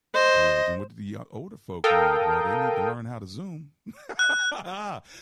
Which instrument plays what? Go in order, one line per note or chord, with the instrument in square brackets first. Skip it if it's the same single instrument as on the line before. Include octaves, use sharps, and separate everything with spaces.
[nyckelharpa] C5 [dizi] D#5
[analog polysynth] A4 A#4 F5 G5 D#6
[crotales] F#6